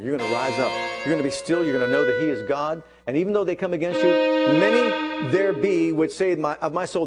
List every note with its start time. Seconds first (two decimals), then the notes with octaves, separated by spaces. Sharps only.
0.19 F4 A#4 C5
0.72 C#5
1.52 B4
3.92 D#4 C5
5.34 G#4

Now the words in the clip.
You're going to rise up. You're going to be still. You're going to know that He is God. And even though they come against you, many there be which say of my soul,